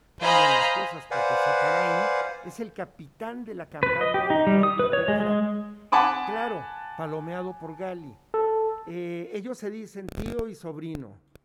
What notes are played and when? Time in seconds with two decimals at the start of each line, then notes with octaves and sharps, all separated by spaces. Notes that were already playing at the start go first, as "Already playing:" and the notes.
0.22 C5 D#5 F5 G#5 A#5 B5
1.11 B4 C5 D5 F5 F#5 G#5
3.83 B4
4.01 D#5
4.14 G4
4.30 D#4
4.47 G3
4.63 D#6
4.79 B4
4.93 C#5
5.08 G#3
5.20 G#3
5.92 F#5 G#5 A5 B5 D6
8.34 A4